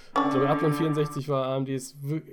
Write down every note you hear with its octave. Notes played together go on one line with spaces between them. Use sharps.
D3 C#4 D4 D6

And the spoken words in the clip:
ich glaube, Athlon 64 war AMDs